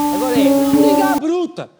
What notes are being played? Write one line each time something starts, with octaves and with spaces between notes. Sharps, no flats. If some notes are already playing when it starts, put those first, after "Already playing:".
Already playing: D4
C#4
D4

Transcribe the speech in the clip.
Agora é, não liga à bruta.